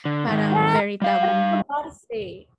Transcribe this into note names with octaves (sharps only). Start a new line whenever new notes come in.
D3
G#2 D#3
G3 F5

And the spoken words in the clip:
parang Yeah. very taboo. That's